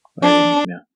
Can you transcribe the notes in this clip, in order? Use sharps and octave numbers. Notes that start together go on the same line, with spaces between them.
D4